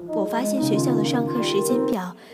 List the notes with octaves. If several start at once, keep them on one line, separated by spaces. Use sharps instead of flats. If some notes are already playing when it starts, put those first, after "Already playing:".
Already playing: F3
D#4
G#3
G#3
C#3 D#4
D#3 F4
A#3
A#3
F4
G3
A#4
C4 D#4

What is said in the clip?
我发现学校的上课时间表